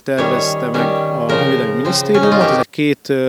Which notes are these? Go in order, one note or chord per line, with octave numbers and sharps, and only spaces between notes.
D#3 G3 C#4 C#5
D#3 G3 C#4
C#3 F3 C4 A#4
C#3 F3 C4
C#4
D#4
F4
C#3 F3 A#3 C#4 G4